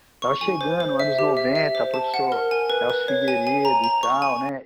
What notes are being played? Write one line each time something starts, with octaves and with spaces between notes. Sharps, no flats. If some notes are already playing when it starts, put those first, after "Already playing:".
C#6
G#5
C5
C5
E5
G4
E5
E5
C5
A5
F#5
A#4
G#5
B4
B4
C#5
G#5
G#5
A#5
A#5
C#6
G#5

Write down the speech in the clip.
Tava chegando, anos 90, professor Elcio Figueiredo e tal, né?